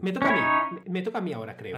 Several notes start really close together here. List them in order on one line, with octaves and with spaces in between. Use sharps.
C#4 E4 C#5 D#4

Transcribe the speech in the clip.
Me toca a mí. Me, toca a mí ahora, creo.